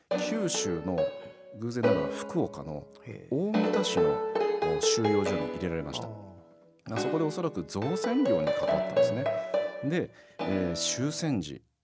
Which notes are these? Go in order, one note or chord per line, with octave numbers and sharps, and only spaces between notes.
F#3 B3 D4 D5
A4
C#5
G#3 C#4 B4
F#3 A3 D4 B4
A4
B4
A4
A4
G#4
G#4
A4
G#4
E3 B3 D4
G#3 D4 F#4
A4
B4
C#5
D5
D5
F#3 C#4 E5
C#5
E5
D5
E3 B3 D4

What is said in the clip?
九州の偶然ながら福岡の大牟田市のお収容所に入れられましたそこでおそらく造船業に関わったんですね。で、えー終戦時、